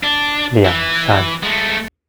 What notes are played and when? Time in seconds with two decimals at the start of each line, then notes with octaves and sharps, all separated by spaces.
0.03 D4
0.65 E3
1.43 G#3 A3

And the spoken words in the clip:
良善。